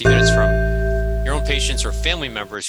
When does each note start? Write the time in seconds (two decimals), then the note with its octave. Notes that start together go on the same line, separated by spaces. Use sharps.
0.05 A1 G4 E5 G6